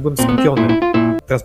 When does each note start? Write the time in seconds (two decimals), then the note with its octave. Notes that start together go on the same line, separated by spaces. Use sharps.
0.19 A#2 C4
0.29 B3
0.38 C4
0.57 A#2 E4
0.69 E4
0.82 F4
0.94 A#2 E4